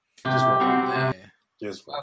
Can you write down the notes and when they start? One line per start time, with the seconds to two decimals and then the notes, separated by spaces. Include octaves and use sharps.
0.25 C3 G4
0.60 G3 C4 F#4
0.95 C3